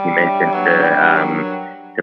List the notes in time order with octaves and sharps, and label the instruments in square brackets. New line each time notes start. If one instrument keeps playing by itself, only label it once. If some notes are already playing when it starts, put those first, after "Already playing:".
Already playing: [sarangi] G3
[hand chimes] D4 G4 C#5 E5
[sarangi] F#3 [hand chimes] A#3 D4 G4 B4 F#5
[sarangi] G3 [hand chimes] A#3 D4 G4 B4 F#5
[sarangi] F#3 [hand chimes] D4 A#4 C#5 G5